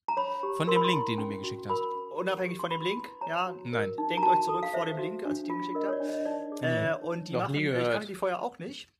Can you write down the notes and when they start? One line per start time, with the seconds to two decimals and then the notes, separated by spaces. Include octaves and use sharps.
0.08 A#5
0.17 C#5 B5
0.43 G4
0.67 A#4 C6
0.76 B5
0.85 C6
0.94 E4
1.18 C#4
1.44 F#4
1.69 A#4 B5
1.95 C#4
2.21 E4
2.45 G4
2.59 C6
2.71 B4 B5
2.97 E4
3.21 C#5 A#5
3.47 F#4
3.73 A#4
3.98 D#4
4.17 A#5
4.23 F#4 A5
4.49 A4
4.63 F5
4.74 C5 E5
4.99 F#4
5.25 D4
5.50 F4
5.75 A#4 D#5
5.88 C#5
5.93 D5
6.00 D4
6.09 D#5
6.26 D#4 D5
6.52 G#4
6.76 C#5
7.02 D#4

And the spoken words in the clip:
Von dem Link, den du mir geschickt hast. Unabhängig von dem Link, ja. Nein. Denkt euch zurück vor dem Link, als ich den geschickt habe. Äh, und die Noch machen, ich kannte die vorher auch nicht.